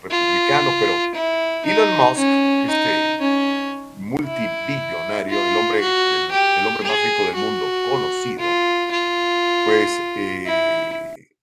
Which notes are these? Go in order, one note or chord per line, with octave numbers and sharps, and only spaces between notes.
F4
E4
D#4
C#4
D#4
C#4
E4
F4
F#4
G4
G#4
F#4
F4
F4
E4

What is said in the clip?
republicano, pero Elon Musk, este multibillonario, el hombre, del, el hombre más rico del mundo conocido, pues eh,